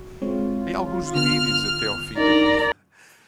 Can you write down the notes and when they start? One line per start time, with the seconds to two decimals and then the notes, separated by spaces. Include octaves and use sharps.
0.22 G#3 C4 F4 C#5
1.15 D3 B3 F6
2.17 D4 D#4 A#4 D5 A#5